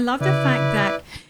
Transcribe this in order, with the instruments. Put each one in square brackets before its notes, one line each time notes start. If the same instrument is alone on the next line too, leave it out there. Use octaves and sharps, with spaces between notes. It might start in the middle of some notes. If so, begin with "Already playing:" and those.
[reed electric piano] C#3 [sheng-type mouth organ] E4 B4 D5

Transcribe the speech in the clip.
love the fact that